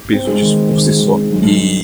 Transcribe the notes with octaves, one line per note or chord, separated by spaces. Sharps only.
C4
G#3
D#3
C4
D#3
G#3
D#3
C4
B1
B1